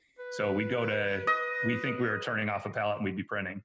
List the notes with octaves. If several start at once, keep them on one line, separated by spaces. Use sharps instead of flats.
B4
D#5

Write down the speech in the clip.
So we go to we think we were turning off a palette and we'd be printing.